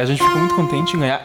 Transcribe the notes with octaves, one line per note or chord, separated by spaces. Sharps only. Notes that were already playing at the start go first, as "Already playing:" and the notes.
F4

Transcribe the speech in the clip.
a gente fica muito contente em ganhar.